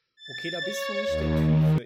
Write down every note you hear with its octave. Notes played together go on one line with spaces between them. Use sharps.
A6
C#5
D#2
D#3